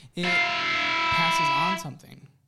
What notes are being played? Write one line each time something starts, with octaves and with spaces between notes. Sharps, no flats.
E4 F5